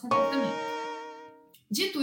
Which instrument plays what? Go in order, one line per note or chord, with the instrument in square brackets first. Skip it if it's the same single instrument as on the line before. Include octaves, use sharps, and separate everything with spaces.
[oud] C#4 [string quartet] D#4 A#4 [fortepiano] C#6